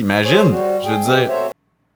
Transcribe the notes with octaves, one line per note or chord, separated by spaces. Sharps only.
G#4 C5 C#5
G3 F#4
G#4 G5
B2 G#3 B3 C4 G4
A3 C4 F#4 C5 C#5 E5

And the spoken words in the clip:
imagine, je veux dire,